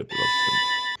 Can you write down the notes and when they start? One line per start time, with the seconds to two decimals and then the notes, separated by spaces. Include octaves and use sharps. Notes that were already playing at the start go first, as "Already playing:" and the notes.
0.12 B5 A6